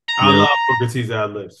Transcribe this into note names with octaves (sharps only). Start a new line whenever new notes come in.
A#5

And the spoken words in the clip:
I Yep. love Booker T's ad libs.